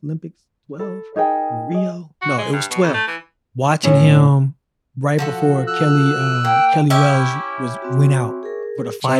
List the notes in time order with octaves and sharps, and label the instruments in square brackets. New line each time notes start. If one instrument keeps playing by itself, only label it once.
[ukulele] A4 B5
D#4 G#4 A#4 G5
G#4 D#5
[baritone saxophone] F#4
G#3
G2
B2
F2
A3
E3
[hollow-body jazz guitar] B1 A2 C#4 C#5
[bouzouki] F3 F#4 A4
[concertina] E6 F#6
[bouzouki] A#3 [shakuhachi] G5
[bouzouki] C#4 E4 G4
[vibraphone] C4 F#4
G#4 A#4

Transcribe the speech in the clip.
Olympics 12 or Rio? No, it was 12. Watching him right before Kelly uh Kellie Wells was went out for the finals.